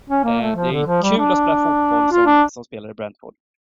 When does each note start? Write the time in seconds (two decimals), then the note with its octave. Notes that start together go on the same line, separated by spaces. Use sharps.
0.10 C#4
0.24 A#3
0.41 A3
0.55 F3
0.71 D3
0.86 F3
1.03 G3
1.18 D4
2.11 F4
2.26 D4